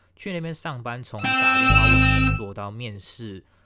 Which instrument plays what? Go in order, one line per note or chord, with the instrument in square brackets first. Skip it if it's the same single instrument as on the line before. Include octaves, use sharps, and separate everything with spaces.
[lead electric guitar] C4 G5 [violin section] E6
[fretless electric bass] G#1